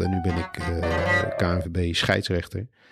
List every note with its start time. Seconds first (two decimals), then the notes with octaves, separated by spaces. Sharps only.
0.05 G5
0.13 F#5
0.29 F3
0.37 F#3
0.60 F3
0.83 F#3 D5
0.90 F3 C#5
0.97 E3 C5
1.05 F3 C#5
1.23 E5
1.31 D#5
1.38 D5
1.46 C#5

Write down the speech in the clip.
En nu ben ik eh, KNVB scheidsrechter.